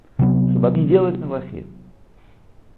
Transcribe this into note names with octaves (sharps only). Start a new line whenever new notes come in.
C3 F#3 B3